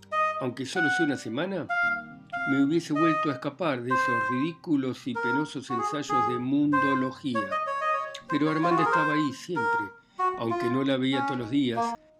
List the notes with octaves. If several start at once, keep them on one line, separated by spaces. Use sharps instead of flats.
D#5
F#5
F5
F5
D#5
C5
A#4
F#4
G#4
G#4
C5
C#5
D#5
C#5
D#5
C#5
C5
C#5
F4
F#4
G#4
A#4
C5
A#4
F#4
F4
C#4
A#3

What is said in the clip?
aunque solo sea una semana, me hubiese vuelto a escapar de esos ridículos y penosos ensayos de mundología. Pero Armanda estaba ahí siempre, aunque no la veía todos los días,